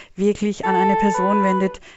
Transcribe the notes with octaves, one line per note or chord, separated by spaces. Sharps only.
A4
B4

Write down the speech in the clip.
wirklich an eine Person wendet,